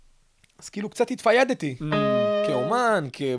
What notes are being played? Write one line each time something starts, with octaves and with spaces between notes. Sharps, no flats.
G#3 D#5